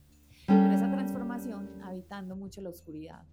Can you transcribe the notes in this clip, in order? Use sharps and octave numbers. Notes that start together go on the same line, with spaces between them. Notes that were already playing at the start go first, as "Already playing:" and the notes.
G3 A#3 C#4 D4 A4